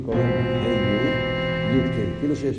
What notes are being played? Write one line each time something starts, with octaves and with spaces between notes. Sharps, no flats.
A#1 G#2 B2 E3 C4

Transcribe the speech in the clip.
קוראים ה' י', י' ק', כאילו שיש